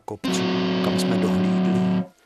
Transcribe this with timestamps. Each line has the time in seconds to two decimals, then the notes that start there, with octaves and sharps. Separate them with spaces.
0.25 F#3 C4